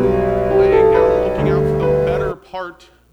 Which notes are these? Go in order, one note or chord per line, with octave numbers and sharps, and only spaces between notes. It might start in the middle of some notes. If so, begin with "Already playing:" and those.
Already playing: B1 B2 G3 B4
G4
A4
B4
D2 D3 G3
B4